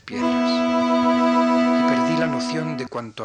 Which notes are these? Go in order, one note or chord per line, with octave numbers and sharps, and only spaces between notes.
B3 E4